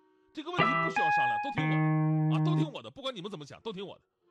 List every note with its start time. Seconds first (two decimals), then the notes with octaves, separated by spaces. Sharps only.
0.59 E3 G4 E5 E6
0.96 G#5
1.58 D#3